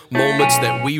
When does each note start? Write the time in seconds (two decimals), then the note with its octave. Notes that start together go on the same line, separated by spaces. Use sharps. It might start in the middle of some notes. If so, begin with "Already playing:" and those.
0.15 A3 E4 C#5
0.39 B1 C#4 A4 G#5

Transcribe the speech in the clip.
moments that we